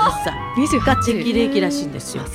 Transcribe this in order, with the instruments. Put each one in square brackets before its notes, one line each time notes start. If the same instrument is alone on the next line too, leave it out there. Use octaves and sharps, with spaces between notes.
[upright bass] D3 [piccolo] G#5
[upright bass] C#3 [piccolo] B5
[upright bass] B2 [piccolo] C#6
[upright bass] G#2
[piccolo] D6
[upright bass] G#2
[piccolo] E6
[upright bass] F#2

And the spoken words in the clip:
28歳。二十が適齢期らしいんですよ。